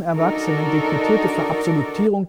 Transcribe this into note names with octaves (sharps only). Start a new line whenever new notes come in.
D4 D#4 F#4 A4 A#4